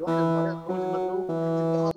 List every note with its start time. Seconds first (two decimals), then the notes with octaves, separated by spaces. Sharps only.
0.07 E3
0.69 F#3
1.29 E3